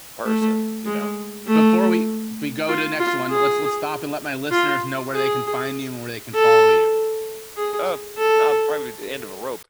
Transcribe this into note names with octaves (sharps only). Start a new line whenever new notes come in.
A3
G#3
A3
F4
F4
G#4
F4
G#4
A4
G#4
A4